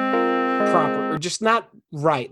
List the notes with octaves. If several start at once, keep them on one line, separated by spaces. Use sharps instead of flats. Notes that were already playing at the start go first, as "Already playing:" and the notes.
Already playing: G#3 C4
F4 A#4
G#3